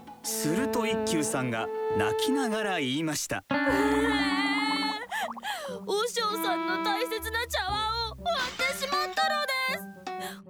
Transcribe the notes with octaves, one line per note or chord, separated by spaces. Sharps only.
A3
A4
C#4 D4
E4
F5
F#4
G5
F#4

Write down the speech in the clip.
すると一休さんが泣きながら言いました。和尚さんの大切な茶碗を割ってしまったのです。